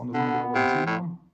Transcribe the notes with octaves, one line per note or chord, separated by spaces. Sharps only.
D3 B3
C3
A2